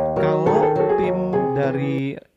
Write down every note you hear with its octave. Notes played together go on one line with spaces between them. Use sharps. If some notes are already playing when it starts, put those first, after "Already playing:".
Already playing: D#2
F#3 A#4
D#3 A4
G#4
A4
F#3 A4
G#4
D#2
C3 G#4
E3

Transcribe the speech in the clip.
kalau tim dari